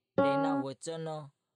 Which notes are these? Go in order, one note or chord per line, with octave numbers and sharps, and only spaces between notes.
C#4